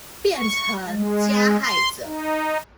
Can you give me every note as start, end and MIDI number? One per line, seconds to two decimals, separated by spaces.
0.36 0.73 85
0.87 1.57 56
1.61 1.89 84
2.05 2.57 63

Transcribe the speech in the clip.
变成加害者。